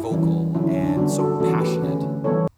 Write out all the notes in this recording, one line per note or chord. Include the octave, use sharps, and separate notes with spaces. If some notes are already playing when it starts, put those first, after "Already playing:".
Already playing: E4 G4
E3 G3 C#4
D3 F#3 C#4 E4
C#4
D4
D3 G3 B3 D4 F#4
F#4 A4
E3 A3 C#4 F#4 A4
G4 B4
D3 A3 C#4
E3 G3 B3 A4 C#5